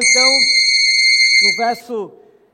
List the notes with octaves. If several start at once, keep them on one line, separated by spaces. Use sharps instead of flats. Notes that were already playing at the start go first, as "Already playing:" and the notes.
C7 C#7